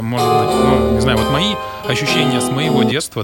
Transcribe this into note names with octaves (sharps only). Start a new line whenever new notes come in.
D3 D#3 F4 F#4 G#4 D5
D2 A2 C3 D4 A4 D6
A4 C5 D#5 G5
G#3
B2 G#3 B3 E4 G5 A#5
B2 A3